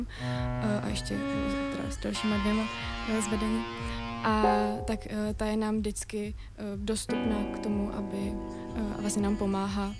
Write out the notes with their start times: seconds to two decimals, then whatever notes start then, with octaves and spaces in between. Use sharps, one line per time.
0.19 B2
1.14 C#4
2.16 A#2 F4
4.43 G4 G#4 C5 F#5 A5 B5
7.09 B2 G3 B3 C#4 E4